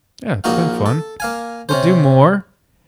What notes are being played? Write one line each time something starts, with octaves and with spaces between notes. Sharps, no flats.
A#1 A#2 A#3 D#4 F#4 F5
A4
A#3 F5 G#5
C3 C#4 C5